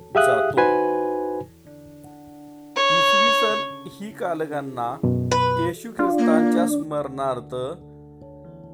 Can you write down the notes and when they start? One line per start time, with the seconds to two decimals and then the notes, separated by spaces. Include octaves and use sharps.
0.15 G4 G#4 E5 F5 D#6 F#6
0.57 D#4 F#4 B4 C5 G#5
2.76 C#5
5.03 F#2 B2
5.32 B4
5.99 D4 F4
6.19 A#3